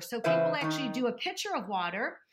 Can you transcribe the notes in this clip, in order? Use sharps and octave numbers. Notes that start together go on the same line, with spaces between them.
C#3 E3 E4 B4 C5 E5
D#3 D#4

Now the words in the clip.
So people actually do a pitcher of water.